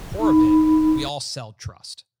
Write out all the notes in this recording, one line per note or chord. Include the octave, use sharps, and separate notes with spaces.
D#4 B5